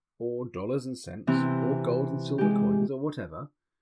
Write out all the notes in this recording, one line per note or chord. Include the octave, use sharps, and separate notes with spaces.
C3 E3 C4
G#3 G4